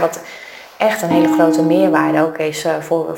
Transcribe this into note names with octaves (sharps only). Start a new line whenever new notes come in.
D#4 G#5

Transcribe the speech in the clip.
wat echt een hele grote meerwaarde ook is voor,